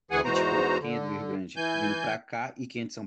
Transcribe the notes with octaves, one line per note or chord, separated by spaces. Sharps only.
D2 E3 G#4 F#5 G#5
E2 G#2 E3 F#4 C5 A#5
D3
E3 G#5 G6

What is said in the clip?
e tipo, quem é do Rio Grande vindo pra cá e quem é de São